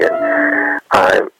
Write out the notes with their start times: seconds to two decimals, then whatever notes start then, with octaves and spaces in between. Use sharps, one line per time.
0.02 F4 E5
0.12 F5
0.19 D4 E5
0.37 D4
0.55 G#4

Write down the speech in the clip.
And I,